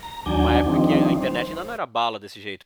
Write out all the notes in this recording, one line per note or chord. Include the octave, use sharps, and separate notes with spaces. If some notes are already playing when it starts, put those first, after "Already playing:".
A#5
D#2 F#3 D4 D5 G#5 G6
D#3 F3 G3 C4 D4 D#4
C5